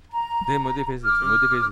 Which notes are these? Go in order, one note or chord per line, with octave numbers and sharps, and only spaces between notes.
A#5
D6 F6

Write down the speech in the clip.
Sí, muy difícil, muy difícil.